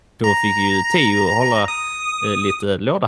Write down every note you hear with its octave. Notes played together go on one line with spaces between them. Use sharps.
A#5
D#6